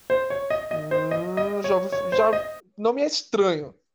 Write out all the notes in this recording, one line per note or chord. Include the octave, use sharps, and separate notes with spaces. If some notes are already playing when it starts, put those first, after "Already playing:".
C5
C#5
D#5
D#5
C5
D#5
D#5
C#5
C#5
C5
D#5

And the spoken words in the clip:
Hum, já, já não me é estranho.